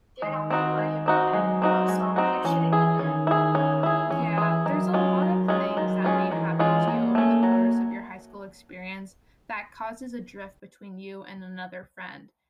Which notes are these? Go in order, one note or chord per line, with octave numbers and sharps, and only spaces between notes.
D#3 G#3
C4 D#4 F#4
G#3
C4 D#4 F#4
F#3 G#3
C4 D#4 F#4
G#3
C4 D#4 F#4
E3 C#4
E4 G#4
D#3 C#4
E4 G#4
C#4
E4 G#4
E3 C#4
E4 G#4
D#3 F#3
G#3 C#4 F4
D#3
G#3 C#4 F4
D#3 F#3
G#3 C#4 F4
D#3 E3
G#3 C#4 F4
F#3 A#3
A3 C#4
F#3